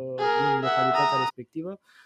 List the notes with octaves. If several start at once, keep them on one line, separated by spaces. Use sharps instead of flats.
G#4 A#4
E5 F#5
A#5 D#6